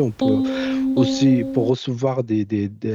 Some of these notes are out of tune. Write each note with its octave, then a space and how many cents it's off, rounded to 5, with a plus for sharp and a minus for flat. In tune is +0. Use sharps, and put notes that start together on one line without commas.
C4 +20
C4 +45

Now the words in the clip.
On peut aussi, pour recevoir des, des,